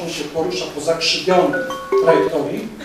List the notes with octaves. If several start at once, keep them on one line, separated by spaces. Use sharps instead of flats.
E6
C5
C#6
G4
B5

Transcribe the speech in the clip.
on się porusza po zakrzywionej trajektorii,